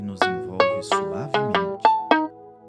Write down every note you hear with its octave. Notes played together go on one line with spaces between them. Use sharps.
F#4
C#5
G3
G#3
G3
A5
D#4